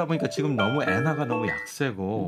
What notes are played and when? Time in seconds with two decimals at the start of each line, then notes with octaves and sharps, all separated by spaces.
0.15 D5 E5
0.37 G4
0.57 D5 E5 G5 F6 D7 G7
0.86 D4 A#4 E6 G#6 A6 D7
1.30 D#4 B4 A5 C#6 E7
1.48 A#6 B6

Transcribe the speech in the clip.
그러다 보니까 지금 너무 엔화가 너무 약세고